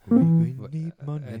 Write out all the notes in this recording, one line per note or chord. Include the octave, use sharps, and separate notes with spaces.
A#3
C4
E3